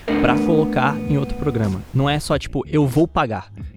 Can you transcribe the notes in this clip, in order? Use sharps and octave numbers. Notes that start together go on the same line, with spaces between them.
A3 B3 D4 D#4 A4 A#4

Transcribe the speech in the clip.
para colocar em outro programa. Não é só tipo, eu vou pagar.